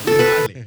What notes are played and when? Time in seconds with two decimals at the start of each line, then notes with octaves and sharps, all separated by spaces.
0.07 A4
0.19 B4